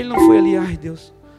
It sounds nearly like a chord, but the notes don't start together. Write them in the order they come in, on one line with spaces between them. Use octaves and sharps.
G5 F#4 E4